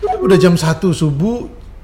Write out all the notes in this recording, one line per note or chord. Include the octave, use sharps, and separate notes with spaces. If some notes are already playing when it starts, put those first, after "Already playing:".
G#4
F#5
A4
F#4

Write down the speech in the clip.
udah jam 1 subuh